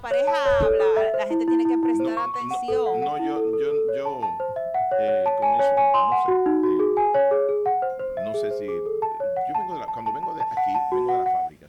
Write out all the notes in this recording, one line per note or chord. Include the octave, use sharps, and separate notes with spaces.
C#5
A5
C#5
A4
A4
E5
C5
E4
E4
E4
E4
C5
C#6
C#6
F#5
A4
F#5
F#5
E4
A4
A4
A4
C#5
A5
A5
C5
E5
F#5
C#5
C#5
A5
G#5
C#5
G#5
C6
F#5
F#4
D#4
F#4
G#4
G#5
C#5
G#4
G#4
F#5
C5
C5
E5
G#4
C5
G#4
A4
A5
C#5
F#5
A5
A5
A5
A5
A5
A5
F#5
A5
F#4
F#5
F#5